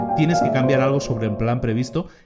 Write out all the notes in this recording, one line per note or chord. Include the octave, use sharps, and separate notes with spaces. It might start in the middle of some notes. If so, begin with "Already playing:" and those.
Already playing: A#2 G3 A#3 F5 G#5
G5
F5
A#2 G#3 E5
E5
C5
C#5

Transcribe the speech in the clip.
tienes que cambiar algo sobre el plan previsto